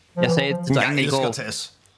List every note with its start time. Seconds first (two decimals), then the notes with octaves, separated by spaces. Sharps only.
0.17 F3
0.26 E3
0.50 F3